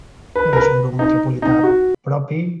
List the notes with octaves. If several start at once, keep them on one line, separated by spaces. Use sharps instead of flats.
B4
A#4
B4
D#4
D#4
F#4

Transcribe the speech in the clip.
és un grup metropolità propi,